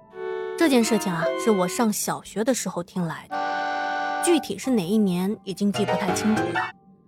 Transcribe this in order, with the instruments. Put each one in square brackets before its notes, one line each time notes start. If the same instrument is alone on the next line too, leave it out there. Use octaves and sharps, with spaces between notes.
[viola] F#4 A4
[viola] D#4 F4 [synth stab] E6 C7
[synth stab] E4 C5 [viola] F#4 C6
[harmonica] D4 F#5 G5
[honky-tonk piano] B2 F5 F7
A4 B4 D#5 F#5 G5 A#5
B1 G2 A3 G4 F#5 G#5
A#2 E3 G#4 C5 G5 G6
F#5 A5 F6 F#6 A6 A#6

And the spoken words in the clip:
这件事情啊，是我上小学的时候听来的，具体是哪一年已经记不太清楚了，